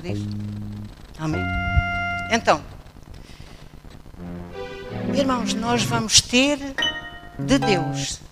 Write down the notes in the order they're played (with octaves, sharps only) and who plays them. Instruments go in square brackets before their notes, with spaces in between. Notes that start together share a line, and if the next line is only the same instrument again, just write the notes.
[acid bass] G#2
[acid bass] F#2 [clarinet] F5
[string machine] F2
G4 B4
A2 F#3 G#3 B3
G3 C4
E2 A#2 C#3 C#6
[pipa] D4 D#4 F4 [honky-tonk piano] A#6 F#7
[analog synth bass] C#3
[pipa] B4 E5 G5